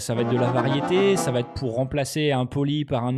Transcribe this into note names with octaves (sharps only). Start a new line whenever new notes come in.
A#2 F#3 G#3
G#3 A#3
F3 C4 D4
B3 C#4
A#2 D#4 F4
C#4 D#4
F3
C4 D4
C3 B3 C#4
E3 A#3 C4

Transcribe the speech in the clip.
Ça va être de la variété, ça va être pour remplacer un poly par un